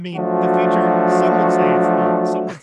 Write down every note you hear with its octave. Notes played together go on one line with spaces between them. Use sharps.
F3 F#3 A3 D4 F#4